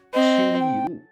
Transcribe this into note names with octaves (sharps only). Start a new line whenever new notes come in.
C4 D#5
G5